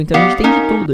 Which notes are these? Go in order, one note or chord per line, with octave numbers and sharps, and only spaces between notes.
G3 B3 G4 F5 F#5
C#4 D#4 A#4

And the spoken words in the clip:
Então a gente tem de tudo.